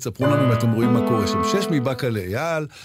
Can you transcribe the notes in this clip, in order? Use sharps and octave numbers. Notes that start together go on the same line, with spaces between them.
A#2 D#3 E3 G#3 D5 C6 F#6
G#3 A3 B3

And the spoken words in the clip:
ספרו לנו אם אתם רואים מה קורה שם. שש מבאקה לאייל,